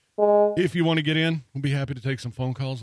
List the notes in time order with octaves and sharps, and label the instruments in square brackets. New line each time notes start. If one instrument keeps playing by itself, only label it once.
[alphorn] G#3